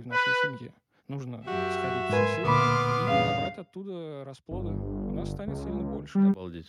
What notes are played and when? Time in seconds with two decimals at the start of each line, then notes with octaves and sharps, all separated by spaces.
0.12 B4
1.47 F#2 F#4 G4 E5
2.10 G#2 A#4 B4 G#5 C6
2.45 D2 A#2 B3 B5 C6 D6 F6
3.06 E2 G2 C#3 F5
4.51 G1
5.47 C#2
6.15 G3